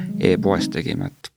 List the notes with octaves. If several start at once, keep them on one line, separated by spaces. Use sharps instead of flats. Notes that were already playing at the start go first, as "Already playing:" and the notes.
Already playing: C#2 C3 D#3 F#3
G#3
C#2 C3 D#3 A3
C4
D#4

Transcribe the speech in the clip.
e-poes tegime, et